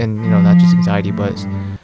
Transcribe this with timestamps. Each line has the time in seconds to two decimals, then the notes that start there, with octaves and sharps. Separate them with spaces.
0.19 F3
1.06 A2
1.34 G2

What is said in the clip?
and you know, not just anxiety, but